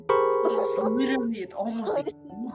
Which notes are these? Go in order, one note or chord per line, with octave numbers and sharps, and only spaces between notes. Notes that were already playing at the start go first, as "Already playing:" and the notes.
G4 G#4 A#4 C5 B5 C#6